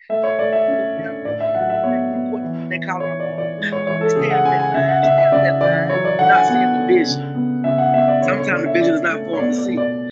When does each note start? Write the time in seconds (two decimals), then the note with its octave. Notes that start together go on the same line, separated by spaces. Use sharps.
0.09 A3 E5
0.24 C#5
0.39 A3 D5
0.53 E5
0.68 C#4
0.97 D3
1.25 A2 D5
1.40 E5
1.55 F#3 F#5
1.70 E5
1.84 B3 C#5
2.13 B3
2.42 E3
2.71 E3
3.00 E3 C#5
3.20 D5
3.29 E3
3.38 D5
3.58 G#3
3.72 C#5
3.87 E3 C#5
4.01 A4
4.16 C#3 G#4
4.30 F#5
4.45 C#3 G#5
4.59 G#5
4.74 C#3 E5
4.88 F#5
5.03 C#3 E5
5.18 E5
5.32 C#3 D5
5.61 E3 D5
5.90 F#3 C#5
6.05 D5
6.19 D3 F#5
6.34 G#5
6.48 B3 F#5
6.77 D3
7.06 C#3
7.35 B3
7.64 C#3 E5
7.78 F#5
7.94 B3 E5
8.08 D5
8.22 D3 C#5
8.37 C#5
8.51 D3 D5
8.66 E5
8.81 C#4 D5
9.10 A3
9.33 C#5
9.39 B3 D5
9.58 D5
9.68 B2
9.77 D5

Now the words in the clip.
Y'all get Courtney off there. Why y'all keep that? Courtney, they calling my phone. Courtney, stay off that line. Stay off that line. Not seeing the vision. Sometimes the vision is not for them to see.